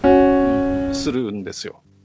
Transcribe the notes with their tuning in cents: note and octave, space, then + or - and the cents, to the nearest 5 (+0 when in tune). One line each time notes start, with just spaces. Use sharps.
C#4 +0 F#4 +0